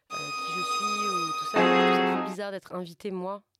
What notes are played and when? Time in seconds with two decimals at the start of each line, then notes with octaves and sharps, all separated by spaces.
0.12 D#6
1.56 F#3 C4 D#4 F4 F#4 G#4 A4